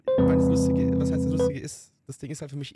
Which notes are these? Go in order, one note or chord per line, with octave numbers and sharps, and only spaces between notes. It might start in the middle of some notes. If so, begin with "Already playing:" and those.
C5
F2 C#3 F3 G#3 C4 B4
B4